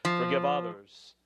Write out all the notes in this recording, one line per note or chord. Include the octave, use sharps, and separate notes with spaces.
F3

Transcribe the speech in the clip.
forgive others